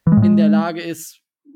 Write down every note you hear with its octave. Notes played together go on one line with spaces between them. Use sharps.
E3
G#3
A2
G#3